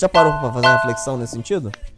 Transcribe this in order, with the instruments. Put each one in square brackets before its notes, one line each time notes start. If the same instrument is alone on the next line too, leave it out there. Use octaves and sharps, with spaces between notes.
[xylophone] E5 A5 C6 F#6
E5 A5 C6 F#6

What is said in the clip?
Já parou pra fazer uma reflexão nesse sentido?